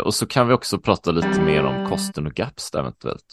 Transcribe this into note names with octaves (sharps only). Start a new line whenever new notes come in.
G3